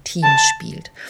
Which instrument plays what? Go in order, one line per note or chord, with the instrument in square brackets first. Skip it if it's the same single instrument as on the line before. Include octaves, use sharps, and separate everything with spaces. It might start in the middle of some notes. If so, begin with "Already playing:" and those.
[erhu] A5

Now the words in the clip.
Team spielt,